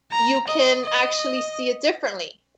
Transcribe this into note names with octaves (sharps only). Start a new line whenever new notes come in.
A#5
D#5
D#5